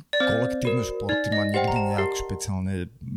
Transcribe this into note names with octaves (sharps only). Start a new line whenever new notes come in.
D5
C4 C5
F#4 A#4
D#4 D5
D#5
G4 C5 F#5 G5
A#5
A5
G4 A#4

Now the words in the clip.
kolektívne športy ma nikdy nejak špeciálne